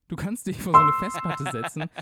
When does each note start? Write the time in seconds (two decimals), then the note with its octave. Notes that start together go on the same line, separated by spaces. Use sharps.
0.74 C6 E6